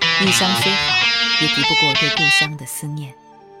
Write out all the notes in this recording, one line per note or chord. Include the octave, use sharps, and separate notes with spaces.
E3
A#2
D3
F#4
A#3
A4
A3
G4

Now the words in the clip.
异乡虽好，也敌不过对故乡的思念，